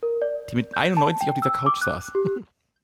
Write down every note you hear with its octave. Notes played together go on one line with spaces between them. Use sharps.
A#4
D5
G6
A5
G5
E6
D6
F#6
G4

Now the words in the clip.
die mit 91 auf dieser Couch saß.